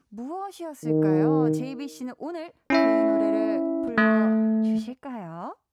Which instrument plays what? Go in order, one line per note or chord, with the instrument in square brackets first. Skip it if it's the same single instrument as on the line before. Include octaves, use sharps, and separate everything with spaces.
[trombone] D#3
[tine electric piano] C#4 E4 E5
A3